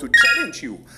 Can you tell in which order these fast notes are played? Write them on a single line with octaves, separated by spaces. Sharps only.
A#6 G#6 F6 D#7